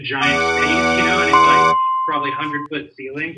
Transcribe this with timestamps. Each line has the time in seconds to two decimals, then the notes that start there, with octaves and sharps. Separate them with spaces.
0.21 E2 F#5 D6
1.33 C6